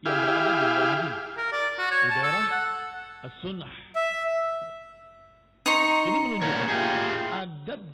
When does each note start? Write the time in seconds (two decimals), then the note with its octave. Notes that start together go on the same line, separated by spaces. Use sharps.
0.06 E4 G4 G#4 F5
1.37 A#4
1.52 D5
1.78 F#4
1.91 C#5
2.10 A5
2.23 A4
2.52 F#5
3.96 E5
5.66 D#4 A#5 C6 C#6
6.41 A#2 D3 E3 A3 A#4 C#5
6.68 F4 G4 G#4